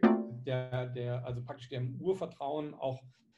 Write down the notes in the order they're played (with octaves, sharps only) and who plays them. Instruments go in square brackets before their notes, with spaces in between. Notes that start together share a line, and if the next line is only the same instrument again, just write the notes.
[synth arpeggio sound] A3 A#3 C4 F4 F#4 D5